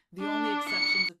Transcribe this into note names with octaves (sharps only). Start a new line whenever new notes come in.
D4
C#7